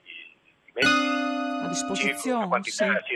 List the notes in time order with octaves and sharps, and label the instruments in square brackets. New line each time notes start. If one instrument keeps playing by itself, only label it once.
[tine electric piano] C4 [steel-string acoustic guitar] D4 F5 [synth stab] D#6 F#6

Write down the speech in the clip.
di, di metti a disposizione, una quantità sì.